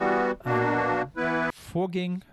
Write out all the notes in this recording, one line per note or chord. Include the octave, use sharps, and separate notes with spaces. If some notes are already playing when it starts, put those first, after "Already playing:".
Already playing: E3 G3 B3 F#4
B2 A#3 D4 F#4
E3 B3 E4 B4